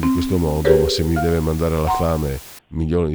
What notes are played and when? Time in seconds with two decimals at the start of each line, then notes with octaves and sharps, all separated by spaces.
0.03 C4
0.65 F4 G4 G#4 A#4 B4 C#5
1.16 F5 F6
1.87 F#5 A#5 C6